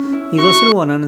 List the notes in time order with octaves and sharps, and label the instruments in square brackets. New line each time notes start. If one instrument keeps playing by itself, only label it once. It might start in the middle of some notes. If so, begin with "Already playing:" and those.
Already playing: [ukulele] C#4
E4
[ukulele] F#4 [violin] C#6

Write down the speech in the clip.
이것을 원하는